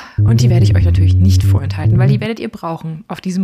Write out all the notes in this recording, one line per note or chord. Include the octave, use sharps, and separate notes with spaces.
G#2
A#2
B2
A#2
G#2
F#2
F2
F#2
G2
A2
A#2
B2
C#3